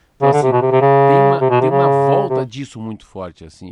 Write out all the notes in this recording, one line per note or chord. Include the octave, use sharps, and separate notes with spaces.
C#3
D3
C3
B2
C3
C3
C#3
C3
B2
C3
C#3
C3